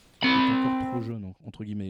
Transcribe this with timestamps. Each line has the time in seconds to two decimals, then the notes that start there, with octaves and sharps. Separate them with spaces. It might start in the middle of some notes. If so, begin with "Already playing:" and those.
0.23 C4 B5